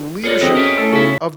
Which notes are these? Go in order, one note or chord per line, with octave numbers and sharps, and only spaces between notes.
F4 G#4 A4 C#5 D5
E2 D3 G3 C4 F#4 G#4 A4 D#5
C#4 A#4 E5 G5
A3 E4 A4
C#3 B3 D#4 F#4 A4 E5